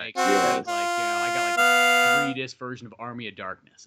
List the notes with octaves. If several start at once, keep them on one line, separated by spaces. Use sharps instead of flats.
C4 F#4
F4
B3 F5